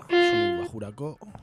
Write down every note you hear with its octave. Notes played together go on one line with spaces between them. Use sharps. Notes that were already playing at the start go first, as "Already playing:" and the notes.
F4